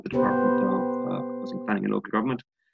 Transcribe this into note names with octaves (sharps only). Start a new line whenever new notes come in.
B3 G4 B4 C5